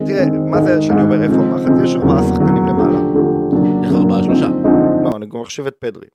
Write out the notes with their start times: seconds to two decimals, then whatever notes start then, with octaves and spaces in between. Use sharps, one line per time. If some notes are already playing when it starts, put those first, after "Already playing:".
Already playing: D#3 G#3 C4
0.16 D#3 G#3 C4
0.54 G#2 D#3 G#3
0.90 G#2 D#3 G#3
1.28 C#3 F3 G#3 C4
1.65 C#3 F3 G#3 C4
2.02 E2 C#3 F#3 A#3
2.40 E2 C#3 F#3 A#3
2.77 D3 F3 A3 D4 G4
3.14 D3 F3 A3 D4 G4
3.52 C#3 F#3 A#3 D4
3.90 C#3 F#3 A#3 D4
4.26 D3 F3 G#3 C4 D#4
4.64 D3 F3 G#3 C4 D#4